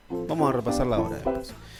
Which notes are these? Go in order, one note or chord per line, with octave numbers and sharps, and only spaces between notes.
F3 C4 F4 A4
C4 E4 G4
B3 D4 G4 D5 F5
A2 E3 A3 E4 A4
C4 G4 B4 E5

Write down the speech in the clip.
Vamos a repasar la hora después.